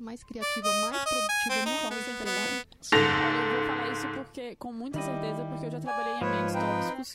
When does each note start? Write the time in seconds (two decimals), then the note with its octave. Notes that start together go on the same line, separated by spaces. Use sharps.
0.42 D5
0.64 D#5
0.92 C#4
1.06 D#5
1.29 G#5
1.50 C4
1.66 D#4
1.91 B3
2.25 B3
2.92 C#2 G#2 A4 A#6 F7
4.94 D#3 G3 E4 D#5
5.87 D5 G#5
6.21 G#2 F3 B4 C#5
6.54 C4 D#4 B4 G5